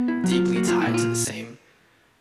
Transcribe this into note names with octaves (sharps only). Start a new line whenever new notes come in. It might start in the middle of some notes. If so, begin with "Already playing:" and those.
Already playing: B3
E4
F#3
F4
A#3 F#4
F4
A#2 E4
F4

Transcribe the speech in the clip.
deeply tied to the same